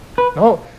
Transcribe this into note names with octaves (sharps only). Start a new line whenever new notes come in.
B4